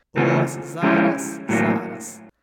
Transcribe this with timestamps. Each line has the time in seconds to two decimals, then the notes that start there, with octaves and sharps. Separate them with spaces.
0.17 C#3 E3 A3 C4 F4
0.83 F3 G#3 C#4 E4 G4
1.49 A2 F#3 A#3